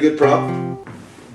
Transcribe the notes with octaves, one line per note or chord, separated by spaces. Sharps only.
C3 G4
F3